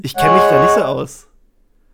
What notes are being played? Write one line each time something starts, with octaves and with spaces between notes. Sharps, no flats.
G#3 C#5 F#5